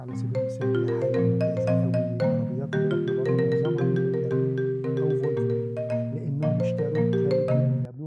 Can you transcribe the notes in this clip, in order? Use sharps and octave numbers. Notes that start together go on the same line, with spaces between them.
A#2 G3 C4
C5
A#2 G3 C4 G4
F4
A#4
C5
A#2 F3 C4 A#4
D#5
C5
A#2 F3 C4 D#5
D#5
D#3 G3 A#3 C5
D#3 G3 A#3 G4
F4
G4
C3 F3 C4 A#4
A#4
A#4
F4
C3 F3 C4 G4
G4
A#4
C3 D#3 C4 G4
G4
C3 D#3 C4 A#4
G4
G4
A#4
A#2 A#3 G4
A#4
D#5
A#2 A#3 D#5
A#2 F3 A#3 D#5
C5
A#4
A#2 F3 A#3 A#4
G4
C5
C3 D#3 A#3 D#5